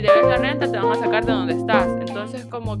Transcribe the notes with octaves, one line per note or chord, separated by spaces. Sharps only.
D5
F4
C5
C4
F4
C4 A#4
F4
C4
F4
A#3 C5